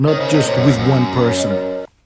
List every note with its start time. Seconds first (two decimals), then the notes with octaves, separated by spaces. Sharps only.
0.07 D#3 A#4 C#5
0.17 C#3 C5 D#5
0.27 A#4 C#5
0.34 C3 C5 D#5
0.46 A#2 A#4 C#5
0.57 F#2
0.66 F2
0.77 F#2
1.26 C#5
1.39 D#5
1.50 A#4 C#5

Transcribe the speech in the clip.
Not just with one person,